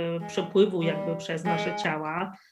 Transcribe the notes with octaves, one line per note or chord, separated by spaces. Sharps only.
G#3
G3
G#3